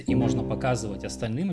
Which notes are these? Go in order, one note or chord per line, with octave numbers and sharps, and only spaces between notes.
C2 C3 G3 C4 E4